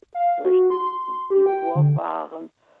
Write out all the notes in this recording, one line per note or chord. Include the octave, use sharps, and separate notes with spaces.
F5
F#4
C6
G4
G5
D3